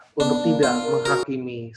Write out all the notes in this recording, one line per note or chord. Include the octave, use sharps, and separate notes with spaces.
B3 D4
A#3
B3 F4
A#4
F#4 A#4